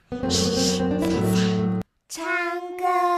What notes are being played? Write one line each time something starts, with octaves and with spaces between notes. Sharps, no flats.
B3
F#2 F#3 A3 C4
A3
B3
C4
B3
C4
D4
E4
A2 F#3 A3 B3
A3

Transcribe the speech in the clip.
嘘嘘沙沙，唱歌